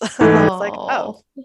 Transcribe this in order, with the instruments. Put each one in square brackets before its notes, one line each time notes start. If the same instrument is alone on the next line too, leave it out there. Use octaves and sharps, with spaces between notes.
[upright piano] G#2 E3 A3